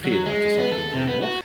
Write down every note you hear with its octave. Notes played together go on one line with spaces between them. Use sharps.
F#3
G#3
B3
A4
C3
B3
F#4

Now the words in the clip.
friidrett og sagt i mange år.